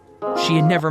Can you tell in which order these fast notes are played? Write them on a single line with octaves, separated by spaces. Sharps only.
G#3 C4 A#3 F4